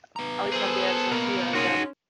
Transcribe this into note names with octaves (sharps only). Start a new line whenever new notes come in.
B3 A#5
G#4 A4 C5
B2 A#3 A#4
C#4 D#4 F#4 G#4 C6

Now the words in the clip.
á Íslandi eru svona tjúðar að